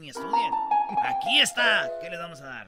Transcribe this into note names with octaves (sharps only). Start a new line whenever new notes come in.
C#4 E4 G4 A#4 B5
A#5
A5
G#5
G5
G#5
G5
F5
D#5
F4 G#4 B4 E5